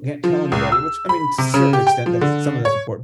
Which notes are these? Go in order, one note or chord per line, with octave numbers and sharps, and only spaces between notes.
F3
C#2
E6
B5
C3
C#3
G4
G5
F3
D3
C#5